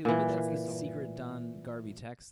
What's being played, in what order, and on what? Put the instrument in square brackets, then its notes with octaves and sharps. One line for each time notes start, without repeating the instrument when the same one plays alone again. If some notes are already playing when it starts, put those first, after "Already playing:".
[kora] A#2 E3